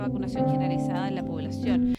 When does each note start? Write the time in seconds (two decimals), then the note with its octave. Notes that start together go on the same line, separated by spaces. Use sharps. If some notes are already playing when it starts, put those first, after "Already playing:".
Already playing: C2 C3 B3 C4
0.15 G3
0.35 D3 C4
0.57 D4
0.78 A3
0.99 E3
1.20 G2
1.42 G3
1.63 F3 B3